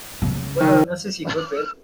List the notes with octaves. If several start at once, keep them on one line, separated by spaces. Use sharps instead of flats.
C#3
D#3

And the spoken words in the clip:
Bueno, no sé si fue pedo,